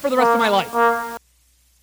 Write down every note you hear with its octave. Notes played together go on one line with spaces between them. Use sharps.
A#3
A#3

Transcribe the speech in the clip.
for the rest of my life